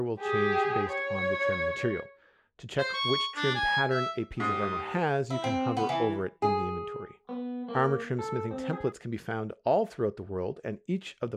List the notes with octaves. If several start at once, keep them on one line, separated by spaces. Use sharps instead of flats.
G4 G#4
C#5
C5
C#6
D4
G#5
E5
G#2 G4 D#6
E4
C4
B3
E3
G#4
B3
A#3
A4
C4
G#4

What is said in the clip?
will change based on the trim material. To check which trim pattern a piece of armor has, you can hover over it in the inventory. Armor trim smithing templates can be found all throughout the world, and each of the